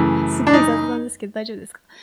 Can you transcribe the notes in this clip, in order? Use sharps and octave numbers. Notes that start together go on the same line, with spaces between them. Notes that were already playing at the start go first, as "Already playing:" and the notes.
Already playing: F#2 C#3 E3 A3
D4
D#4